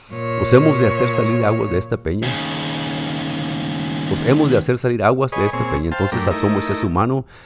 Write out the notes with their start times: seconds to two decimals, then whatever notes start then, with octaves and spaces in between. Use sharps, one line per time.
0.13 A#2 C#5
2.23 D#2 C#3
5.32 G#4 B4 C#5 D#5
5.53 A#2 C4 G#4 C#5
5.92 C5 F5 G5 A5
6.12 F#2 A3 D4 G4 A#4
6.31 A3 D#4 E4 A#4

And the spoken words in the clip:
¿Os hemos de hacer salir aguas de esta peña? ¿Os hemos de hacer salir aguas de esta peña? Entonces alzó Moisés su mano